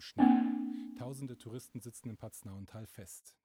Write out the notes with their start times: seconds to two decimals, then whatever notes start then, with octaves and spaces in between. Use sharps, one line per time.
0.19 A#3 C4 D4